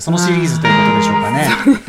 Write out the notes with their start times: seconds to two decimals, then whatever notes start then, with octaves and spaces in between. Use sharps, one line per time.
0.65 G#3 A#4